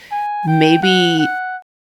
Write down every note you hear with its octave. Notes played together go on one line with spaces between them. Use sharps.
G#5
G5
F#5
F#5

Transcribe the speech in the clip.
maybe